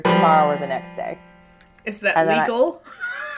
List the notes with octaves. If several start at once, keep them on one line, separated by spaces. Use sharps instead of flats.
F3 G3 B4